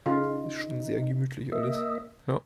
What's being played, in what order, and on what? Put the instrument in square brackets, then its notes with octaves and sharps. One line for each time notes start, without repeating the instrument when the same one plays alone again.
[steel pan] C#3 F4 [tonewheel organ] D#4
[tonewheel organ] A#3 D#5 E5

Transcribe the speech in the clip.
Ist schon sehr gemütlich alles. Ja.